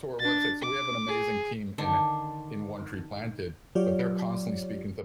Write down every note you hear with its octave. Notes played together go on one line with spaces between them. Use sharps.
D4 A6
D6
G#4
D3 D#3 D4
F#3 F4 G4 C#5 D5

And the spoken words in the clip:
to our website. So we have an amazing team in in One Tree Planted, but they're constantly speaking to